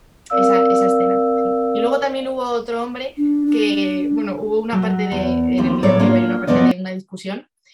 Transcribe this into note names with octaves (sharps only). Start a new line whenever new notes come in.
C4 A#4 D5 F5 E6
D4
D4
F#3
E2
D#2 F3 C4 G4
A2 F#3 A4 C#5 D5
A#3 D4 F4
F#2 D#3 F3 B3 D5 D#5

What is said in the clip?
esa, esa escena. sí. Y luego también hubo otro hombre que, bueno, hubo una parte de, en el videoclip hay una parte de una discusión.